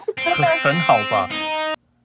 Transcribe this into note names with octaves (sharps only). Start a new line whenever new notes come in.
C4
D#4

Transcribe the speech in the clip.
很很好吧？